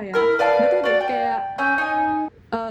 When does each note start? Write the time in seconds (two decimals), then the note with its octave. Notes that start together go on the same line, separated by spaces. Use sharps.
0.14 E4 A#4 F6
0.39 B4 D5 F5 A5
0.84 F#4 D5
1.01 G5
1.58 C#4 E6 G6
1.78 D#4 G#5